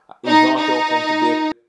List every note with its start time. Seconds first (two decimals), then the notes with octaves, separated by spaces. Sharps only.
0.26 D#4
0.58 D#4